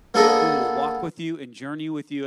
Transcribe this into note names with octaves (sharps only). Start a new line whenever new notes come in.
A#3 B3 D4 G#4 A4 D#5